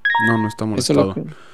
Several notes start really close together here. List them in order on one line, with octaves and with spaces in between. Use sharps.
G#6 A#6 A#5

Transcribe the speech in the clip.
No, no está Eso es que-